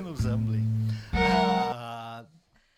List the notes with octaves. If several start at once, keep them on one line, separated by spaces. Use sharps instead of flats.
A2
F#3 G#3 A#4 F#5